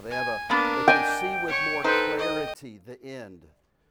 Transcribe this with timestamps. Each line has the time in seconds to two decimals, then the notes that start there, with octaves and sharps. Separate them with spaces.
0.11 G#5
0.50 A#3 B3 D4 A#4
0.88 D5 D#5 G5 G#5
1.47 C#5 C#6
1.84 D#4 A4 B4 C5
2.19 D#5